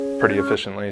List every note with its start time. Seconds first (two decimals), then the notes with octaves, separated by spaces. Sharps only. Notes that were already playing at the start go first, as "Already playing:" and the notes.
Already playing: C#4 G#4 C#5
0.19 G#6
0.27 G6
0.37 C#6 F6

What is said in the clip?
pretty efficiently.